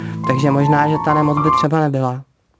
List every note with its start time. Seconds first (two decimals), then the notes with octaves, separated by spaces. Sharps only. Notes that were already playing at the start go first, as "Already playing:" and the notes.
Already playing: A2 E3 B5
0.24 C6
0.38 B5
0.52 B5
0.60 A5
0.67 A#5
0.81 A#5
0.95 C#6
1.09 C6
1.23 C#6
1.37 D6
1.47 C6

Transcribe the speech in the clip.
Takže možná, že ta nemoc by třeba nebyla.